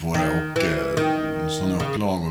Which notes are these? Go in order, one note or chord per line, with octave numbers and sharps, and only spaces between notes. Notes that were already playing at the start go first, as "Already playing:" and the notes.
D#3
E3
D#3
C#3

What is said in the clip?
på det och eh, såna upplagor.